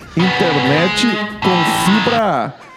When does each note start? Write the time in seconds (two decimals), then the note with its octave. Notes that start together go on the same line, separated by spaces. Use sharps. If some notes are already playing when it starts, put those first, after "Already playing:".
0.19 C#3 B3
0.78 G#3
1.42 A2 E3
1.86 D#3 G#3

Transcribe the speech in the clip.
internet com fibra